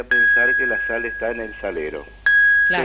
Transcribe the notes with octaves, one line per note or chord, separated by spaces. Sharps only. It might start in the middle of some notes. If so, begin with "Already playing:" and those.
G#6
G#6